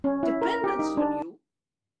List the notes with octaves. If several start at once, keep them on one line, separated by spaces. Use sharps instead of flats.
C#4
E4
A#4
G4
D#4
D4